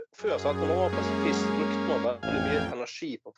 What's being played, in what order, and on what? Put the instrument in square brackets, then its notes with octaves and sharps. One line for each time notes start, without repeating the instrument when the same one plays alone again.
[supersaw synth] F#2 G#4
[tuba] G#3 [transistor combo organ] A#3 C#4
[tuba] A1 [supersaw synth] F2 G5 [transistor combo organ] F5 G#5